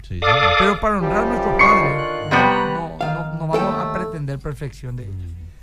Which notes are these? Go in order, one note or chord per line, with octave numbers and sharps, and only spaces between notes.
A4 D5 F5 D6 D#6
F#2 F3 G3 G4
D3 D#3 F4 C#6 C7 C#7
F#6
C3 G3 B3 G5 A#5
D#3 F5
D#2 A3 A4 G5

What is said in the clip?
Sí, señor. Pero para honrar a nuestros padres, Mm. no, no, no, no vamos a pretender perfección de ellos.